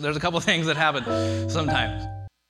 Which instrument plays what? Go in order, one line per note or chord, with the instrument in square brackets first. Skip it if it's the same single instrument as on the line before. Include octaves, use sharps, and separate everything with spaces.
[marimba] G2 C#5 E6 [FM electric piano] A#3 E4
[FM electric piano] A1 D#4 G5